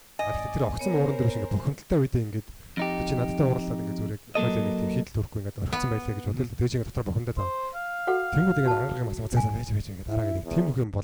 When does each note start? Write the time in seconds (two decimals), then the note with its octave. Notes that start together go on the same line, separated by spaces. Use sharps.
0.19 G#1 D5 D#5 G#5
0.79 B3 A#4 C5 C#5
2.77 F2 D#4 G4
4.35 F#3 A#3 A4 D#5
5.73 B3
7.37 C5
7.75 F5
8.07 F#4 A4 F#5
8.66 F#4 A5
9.37 G#5
10.09 E4
10.44 E2